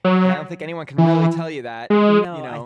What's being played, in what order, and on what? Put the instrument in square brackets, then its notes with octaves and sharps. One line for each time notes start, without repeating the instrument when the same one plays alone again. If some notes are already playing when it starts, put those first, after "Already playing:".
[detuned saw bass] F#3
E3
G#3